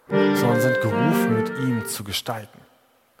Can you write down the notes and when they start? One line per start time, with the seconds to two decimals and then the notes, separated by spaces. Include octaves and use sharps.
0.11 D3 G3 D4 A#4
0.51 C5
0.90 D#3 F#3 A#3 A#4
1.10 G4
1.29 A4
1.49 A#4
1.68 A#4
1.80 G4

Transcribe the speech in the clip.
sondern sind gerufen, mit ihm zu gestalten.